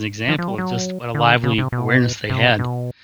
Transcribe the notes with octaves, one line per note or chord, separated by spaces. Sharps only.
F3
F3
G3
F#3
D3
C#3
C3
B2
C3
B2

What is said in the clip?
an example of just what a lively awareness they had